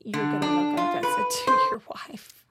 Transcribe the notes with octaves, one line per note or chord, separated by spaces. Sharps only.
D3
D4
F4
B4
C5